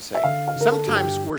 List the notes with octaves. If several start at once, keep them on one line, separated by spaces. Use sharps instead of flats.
E5
D3 F5
F5
D3 A#4
A4
G2
G4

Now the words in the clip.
say. Sometimes we're